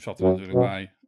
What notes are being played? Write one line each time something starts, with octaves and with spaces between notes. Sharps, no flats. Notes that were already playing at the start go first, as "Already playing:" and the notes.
F#2
F#2 B2